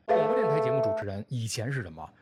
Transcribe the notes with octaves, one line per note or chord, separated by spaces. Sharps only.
A3 G#4 B4 F5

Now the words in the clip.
广播电台节目主持人以前是什么？